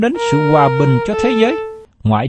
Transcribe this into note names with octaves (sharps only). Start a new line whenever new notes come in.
A#4
A4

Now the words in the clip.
đến sự hòa bình cho thế giới, ngoại